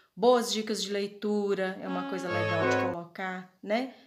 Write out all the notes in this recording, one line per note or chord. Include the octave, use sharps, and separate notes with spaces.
C#4
G#2 A4 C#5 D#5
C4 F#4 B4 C5 F#5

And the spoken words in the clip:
Boas dicas de leitura é uma coisa legal de colocar, né?